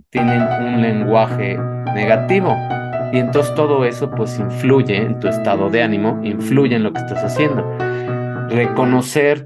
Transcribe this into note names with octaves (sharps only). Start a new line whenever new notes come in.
B2 G5
F#5
E5
B2
F#5
B2
B2
B2
B2
B2 G5
D5
E5
B2
G5
B2
G5
B2 F#5
E5
B2
E5
B2
D5
B2
B2
B2
B2
B2
B2
A2 E5
E3
E3
A2
A2
E3
B2 F#5
E5
B2
C5
B2
A4
B2 F#4
B2
B2
A2 G4
F#4